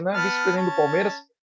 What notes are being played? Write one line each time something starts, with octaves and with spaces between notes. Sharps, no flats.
B3 A5 F6
C#4 A5